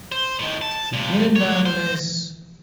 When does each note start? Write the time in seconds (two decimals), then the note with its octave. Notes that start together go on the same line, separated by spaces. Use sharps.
0.12 C5
0.39 A2 D#3
0.62 A5
0.93 G2 C3
1.36 D3 C#5
1.66 C5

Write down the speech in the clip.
Si quieren darles